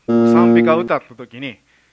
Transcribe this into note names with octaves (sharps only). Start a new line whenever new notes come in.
A#2